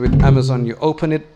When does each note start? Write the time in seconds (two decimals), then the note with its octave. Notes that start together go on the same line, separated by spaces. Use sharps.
0.06 C4
0.13 D3
0.20 F3
0.27 C3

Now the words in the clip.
with Amazon, you open it.